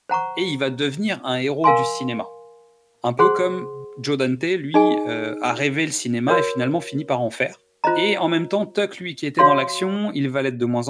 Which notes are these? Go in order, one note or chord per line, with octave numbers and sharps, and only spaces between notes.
C5 F#5 A#5 C#6
A#4 F5 G#5 C6
G#4 C5 F#5 C6
D#4 G#4 D#5 G#5
F#4 A#4 C#5
F4 C5 D#5 A#5
F#4 C#5 F5 C6